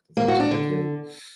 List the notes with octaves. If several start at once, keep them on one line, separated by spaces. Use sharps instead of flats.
A#3
F#4
D4
D3